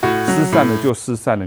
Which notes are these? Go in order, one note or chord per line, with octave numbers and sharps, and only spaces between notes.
A2 F#4
F#3
A2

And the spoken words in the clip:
失散了就失散了。